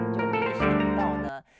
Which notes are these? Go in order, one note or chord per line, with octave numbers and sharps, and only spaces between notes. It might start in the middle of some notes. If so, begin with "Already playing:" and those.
Already playing: A2 F3 A#3
A#4
A4
A#4
C5
D2 D3 G3 D5
A#5
A5